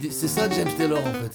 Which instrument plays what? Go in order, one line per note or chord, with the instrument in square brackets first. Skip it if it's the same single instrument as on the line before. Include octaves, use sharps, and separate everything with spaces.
[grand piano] C3
D#2 D#3
[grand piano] F#2 F#3 [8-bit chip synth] F#4
[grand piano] D#2 D#3 [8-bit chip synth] F#4
[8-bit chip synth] G4
F#4
D#4
C4
B3